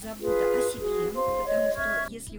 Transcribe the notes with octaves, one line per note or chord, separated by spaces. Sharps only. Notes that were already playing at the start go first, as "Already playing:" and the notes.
F4 G#4 B4
F#4 G#4
C5 F5 C6
C#5 D#5
E5 C#6 F6 G#6